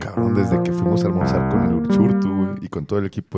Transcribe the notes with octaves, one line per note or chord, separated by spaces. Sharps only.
A#2
F3
F3
C2
A#3
G3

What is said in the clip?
cabrón, desde que fuimos a almorzar con el Urchurtu, güey, y con todo el equipo